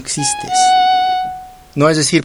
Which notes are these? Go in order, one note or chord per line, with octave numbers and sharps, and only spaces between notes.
G#5
F#5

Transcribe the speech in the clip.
existes. No, es decir,